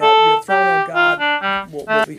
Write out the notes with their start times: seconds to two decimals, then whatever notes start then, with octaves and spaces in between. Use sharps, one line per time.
0.02 A4
0.49 G4
0.95 F4
1.19 D4
1.41 G3
1.88 A3